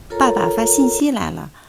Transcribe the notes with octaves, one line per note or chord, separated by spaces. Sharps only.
F4 A4 A#4 C#5 A#5